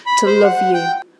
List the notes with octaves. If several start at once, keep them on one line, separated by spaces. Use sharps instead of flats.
B5
C5
F#5
G5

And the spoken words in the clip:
to love you,